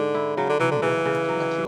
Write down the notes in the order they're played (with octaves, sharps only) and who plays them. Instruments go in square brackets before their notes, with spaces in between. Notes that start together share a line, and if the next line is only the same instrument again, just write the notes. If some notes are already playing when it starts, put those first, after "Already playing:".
Already playing: [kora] G#2 [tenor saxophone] D3
[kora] E4
[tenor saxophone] C#3 [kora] F#3
[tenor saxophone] D3
[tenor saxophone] E3 [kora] F#3
[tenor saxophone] D3
[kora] C#3 [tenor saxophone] E3
[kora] C#3
F#3